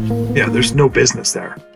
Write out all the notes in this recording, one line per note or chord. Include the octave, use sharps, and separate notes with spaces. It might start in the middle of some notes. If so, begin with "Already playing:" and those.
Already playing: A2
A#3
B3
A#3